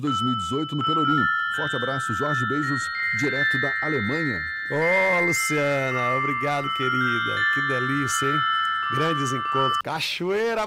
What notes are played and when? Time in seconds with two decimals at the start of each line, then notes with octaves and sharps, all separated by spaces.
0.07 E6
0.81 E6
0.93 E6
1.05 F6
1.18 A6
1.54 G6
2.26 A6
2.63 A#6
2.95 C7
3.00 A#6
3.12 G6
3.24 G6
3.36 A6
4.09 A#6
4.82 C7
5.00 C7
5.19 C7
5.36 E6
5.92 D6
6.64 E6
6.83 F6
7.01 G6
7.37 A6
8.10 E6
8.23 E6
8.34 E6
8.46 E6
8.83 D6
9.45 D6
9.56 E6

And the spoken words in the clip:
2018 no Pelourinho. Forte abraço, Jorge, beijos direto da Alemanha. Ô, Luciana, obrigado, querida. Que delícia, hein? Grandes encontros. Cachoeira,